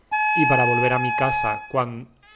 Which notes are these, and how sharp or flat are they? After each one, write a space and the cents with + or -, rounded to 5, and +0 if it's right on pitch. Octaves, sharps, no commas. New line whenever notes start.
G#5 +45
G#5 +35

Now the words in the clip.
y para volver a mi casa cuando,